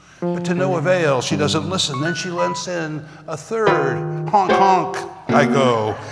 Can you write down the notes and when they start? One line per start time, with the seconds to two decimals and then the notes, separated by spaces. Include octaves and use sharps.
0.22 F3
0.58 C#3
1.31 G2
1.94 C#6
2.05 F#6
2.38 B5
3.67 D#3 F4 B4 C6
4.49 F4 G4 C5 C#5 F#5 G5
5.29 B2 A#3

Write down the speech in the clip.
But to no avail, she doesn't listen. Then she lets in a third, honk, honk. I go,